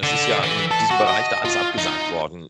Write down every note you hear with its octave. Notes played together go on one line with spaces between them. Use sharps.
D3
E3
A4
F#4
D#5
F4
D#4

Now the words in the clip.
Es ist ja in diesem Bereich da alles abgesagt worden.